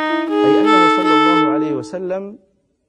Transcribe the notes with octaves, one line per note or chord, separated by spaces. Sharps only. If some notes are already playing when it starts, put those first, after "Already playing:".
Already playing: D#4
E4
D#4 G#4
A4
D#4 A4